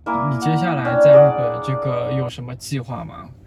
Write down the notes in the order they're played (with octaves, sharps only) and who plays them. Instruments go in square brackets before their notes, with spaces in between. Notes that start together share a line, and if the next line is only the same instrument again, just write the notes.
[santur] A#3 E4 A#4 G#5
F#5
C#4 D4 G5
G#4 D5 F#5